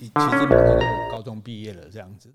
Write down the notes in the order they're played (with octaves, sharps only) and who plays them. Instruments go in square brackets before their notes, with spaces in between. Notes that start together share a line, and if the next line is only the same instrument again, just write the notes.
[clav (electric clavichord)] D3
C#4
A#1
A#5